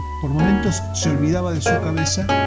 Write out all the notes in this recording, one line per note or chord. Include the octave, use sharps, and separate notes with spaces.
D#3 A#3 C#4 F#4 C#5
D#3 A#3 F#4 C#5
A#2 G#3 A#3 F#4 C#5
C#4
A#2 G#3 C#4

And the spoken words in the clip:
Por momentos se olvidaba de su cabeza